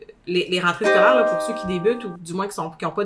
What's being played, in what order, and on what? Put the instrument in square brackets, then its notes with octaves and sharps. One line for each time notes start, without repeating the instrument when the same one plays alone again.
[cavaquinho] D#4 G4 C5 D#5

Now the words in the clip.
les, rentrées scolaires, là, pour ceux qui débutent ou du moins qui sont qui pas